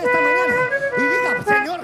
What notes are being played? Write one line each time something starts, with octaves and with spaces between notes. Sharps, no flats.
B4
C#5
C#5
B4
G#4